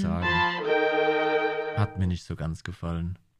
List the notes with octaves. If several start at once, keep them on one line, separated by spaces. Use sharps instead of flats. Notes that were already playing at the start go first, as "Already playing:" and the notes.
F3 A5 B5 C6
D#3 A4 A#4 D#5 G5